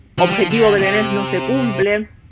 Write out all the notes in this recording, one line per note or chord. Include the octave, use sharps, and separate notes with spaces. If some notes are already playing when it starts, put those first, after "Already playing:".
F3
G3
F3
D3
A#2
C3